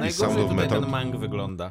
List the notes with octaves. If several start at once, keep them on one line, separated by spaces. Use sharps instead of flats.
A1 C3 E4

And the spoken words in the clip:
Najgorzej Sound of tutaj Metal. ten mang wygląda.